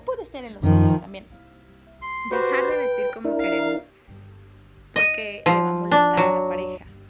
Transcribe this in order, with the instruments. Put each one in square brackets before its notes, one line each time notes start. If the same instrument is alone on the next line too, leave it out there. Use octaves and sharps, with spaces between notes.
[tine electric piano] F#2 [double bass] D#3 F3
[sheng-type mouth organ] C6
[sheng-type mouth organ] F#4 G4 C5 [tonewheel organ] B4
[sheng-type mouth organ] G5
[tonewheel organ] D4 E4 A#4
[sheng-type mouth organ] F5
[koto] D#5
F3
D4
F#3